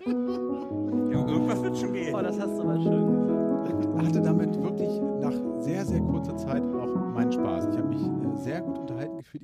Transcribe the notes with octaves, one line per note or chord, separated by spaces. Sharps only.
B3
F#4
C#4
G#2
B3
B1
B3
F#4
B3
E4
G#3
E4
E3
G#3
B3
E4
C#4
G#2
E3
G#3
F#3
C#4
G#3
C#4
B3
E4
C#3
E1
C#4
E4
B3
F#4
F#3
B3
E4
G#2
C#3
F#3
C#4
E4
C#4
E4